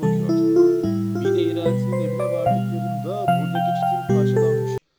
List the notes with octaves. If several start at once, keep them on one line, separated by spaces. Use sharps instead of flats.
C3 E3 G3 A4
E4
F4
A2 G3 E4
F4
G4
B2 G3 B4
C5
D5
B2 G3 F5
C3 F3 F5
G5
F5
B2 G3 G4
A4